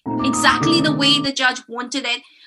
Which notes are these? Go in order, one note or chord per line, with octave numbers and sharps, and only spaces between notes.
A#2 A3 C4 D#4 A#5
D6
D#6
D#6
C3 D#3 A3 D4 D6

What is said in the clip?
exactly the way the judge wanted it